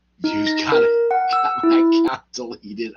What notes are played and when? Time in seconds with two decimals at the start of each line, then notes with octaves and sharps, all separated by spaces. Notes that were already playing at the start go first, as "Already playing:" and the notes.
0.24 D#4
0.47 A#6
0.72 A#4
1.11 F#5
1.33 E6
1.63 E4